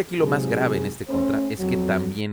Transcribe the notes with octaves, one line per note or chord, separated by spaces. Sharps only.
G#2 C3 F#3 G#4
A3 C#4 C5
F2 F#3